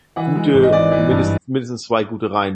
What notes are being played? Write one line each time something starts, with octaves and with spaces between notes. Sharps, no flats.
E3 F#5
G#3
G#1
D#5
E3 D5
E3
G2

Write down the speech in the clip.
gute, mindestens, zwei gute Reihen.